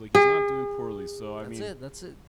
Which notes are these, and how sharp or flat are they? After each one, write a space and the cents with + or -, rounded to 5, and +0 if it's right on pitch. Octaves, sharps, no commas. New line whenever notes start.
G#4 -40